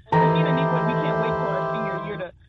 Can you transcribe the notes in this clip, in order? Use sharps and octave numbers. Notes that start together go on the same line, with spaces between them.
D#3 E3 A3 E4 G4 A4 C5 A#5